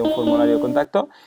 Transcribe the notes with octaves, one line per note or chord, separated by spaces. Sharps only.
D#4
D4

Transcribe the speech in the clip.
un formulario de contacto